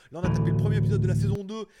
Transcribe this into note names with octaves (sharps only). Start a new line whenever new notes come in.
D1 E3